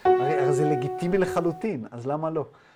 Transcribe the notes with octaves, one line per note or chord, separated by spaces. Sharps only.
F#4